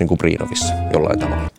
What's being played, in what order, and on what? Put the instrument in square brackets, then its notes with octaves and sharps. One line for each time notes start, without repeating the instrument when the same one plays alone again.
[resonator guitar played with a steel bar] B3
[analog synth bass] F2 [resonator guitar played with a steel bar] G#4 F5
[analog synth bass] D#4
[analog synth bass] D#2 [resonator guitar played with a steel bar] E3 A#3 D4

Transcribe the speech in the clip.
niin kuin Brinovissa jollain tavalla.